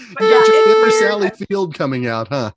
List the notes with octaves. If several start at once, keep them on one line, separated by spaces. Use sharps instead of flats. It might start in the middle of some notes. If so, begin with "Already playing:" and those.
A4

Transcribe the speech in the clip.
you yeah, got your inner Sally Field coming out, huh?